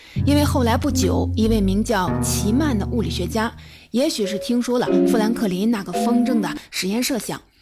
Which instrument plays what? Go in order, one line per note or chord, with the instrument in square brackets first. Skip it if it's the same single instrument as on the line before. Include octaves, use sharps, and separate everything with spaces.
[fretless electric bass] F2 A2 C#3 G3
F2 B3 C4
G1 G#2
[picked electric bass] D#2 B2
[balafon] C#5
F#3 G3 C#4 F4 G4 C#5
A3 G4 B4 F5
D4